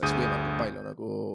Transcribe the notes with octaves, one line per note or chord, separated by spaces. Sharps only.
G1 D2 G#4 D#6 G6 D#7